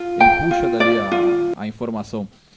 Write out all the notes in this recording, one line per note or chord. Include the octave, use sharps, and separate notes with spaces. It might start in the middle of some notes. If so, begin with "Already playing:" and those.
Already playing: F4
G5
F4
D5
F4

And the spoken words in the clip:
ele puxa dali a, a informação.